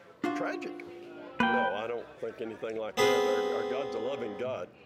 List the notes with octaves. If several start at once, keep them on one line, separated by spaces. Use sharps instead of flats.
D4 F4 F#4
A#3 B4 G5
B3 C4 G#4 B4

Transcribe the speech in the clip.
tragic. No, I don't think anything like that. Our, our God's a loving God,